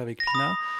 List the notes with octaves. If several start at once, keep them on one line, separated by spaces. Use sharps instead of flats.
A#6
B5
D#6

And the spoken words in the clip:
avec Pina.